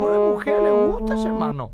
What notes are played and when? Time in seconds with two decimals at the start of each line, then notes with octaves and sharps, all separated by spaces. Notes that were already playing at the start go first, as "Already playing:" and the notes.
Already playing: G#3
0.47 G#3
1.00 A3